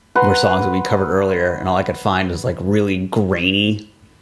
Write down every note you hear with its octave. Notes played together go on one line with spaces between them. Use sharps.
B4 F#5 A#5 C6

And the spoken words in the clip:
were songs that we covered earlier, and all I could find was like really grainy